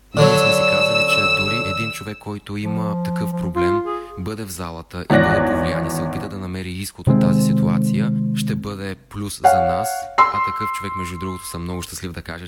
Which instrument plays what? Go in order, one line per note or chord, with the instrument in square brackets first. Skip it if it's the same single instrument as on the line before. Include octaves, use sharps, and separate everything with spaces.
[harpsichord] D3 F#3 [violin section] E6
[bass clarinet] F3
F3
F4
G#4
[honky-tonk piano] G#1 E2 C#5 D5 F#6 A#6
[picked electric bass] C3 D#3 G#3 C4
[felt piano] C#5 F5 F#5
C6 E6 C7